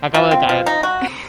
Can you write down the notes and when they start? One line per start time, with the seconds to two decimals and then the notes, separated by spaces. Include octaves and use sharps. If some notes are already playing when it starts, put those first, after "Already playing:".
0.14 F3
0.31 C4
0.49 F3
0.66 D#4
0.83 F#4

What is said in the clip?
Acabo de caer.